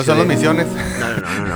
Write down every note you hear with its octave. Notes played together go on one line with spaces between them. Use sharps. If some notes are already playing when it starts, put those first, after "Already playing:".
B2
G3 A#3 D#4
F#3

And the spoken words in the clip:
No son de... las misiones. No, no, no, no.